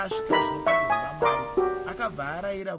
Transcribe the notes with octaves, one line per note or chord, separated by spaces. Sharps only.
A4
D#4 G4 A#4 A#5 B5
E5 C#6
G#5 D#6
A#4 D5 C6 D6 D#6
F#4 G4